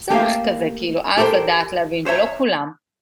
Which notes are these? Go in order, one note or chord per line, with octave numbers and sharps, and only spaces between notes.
A3 A#3 G4 A#4 E5 F5
G4 A4 A#4 C5
C5 C#5 E5 A#5